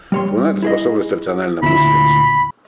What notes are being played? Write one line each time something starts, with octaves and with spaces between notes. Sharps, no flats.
G3 C#5 C6
E4 G#4 D#5
D2 A#2 E4 B5